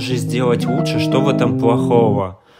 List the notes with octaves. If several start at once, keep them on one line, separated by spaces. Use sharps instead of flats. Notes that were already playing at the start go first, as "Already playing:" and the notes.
Already playing: C4
D#3
D#3
F#3
B3
F5
D#3 E5
D#4
G#3 E5
C4
C3
C3
F3
G#3